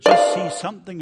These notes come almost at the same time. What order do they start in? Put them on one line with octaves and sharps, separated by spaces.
D5 D#5 F5